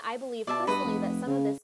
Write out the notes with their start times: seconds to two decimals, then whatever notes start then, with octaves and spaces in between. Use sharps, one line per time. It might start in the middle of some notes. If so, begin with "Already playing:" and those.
0.47 B2 D5 E5 A5
0.67 G2 B4 D#5 F#5
0.84 F1
1.26 C#3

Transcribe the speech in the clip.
I believe personally that some of this